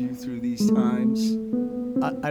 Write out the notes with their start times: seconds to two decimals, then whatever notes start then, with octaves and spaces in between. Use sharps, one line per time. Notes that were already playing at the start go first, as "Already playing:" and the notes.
Already playing: B3
0.60 G#3
0.69 A3
1.53 B3
1.96 C4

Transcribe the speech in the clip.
you through these times? I, I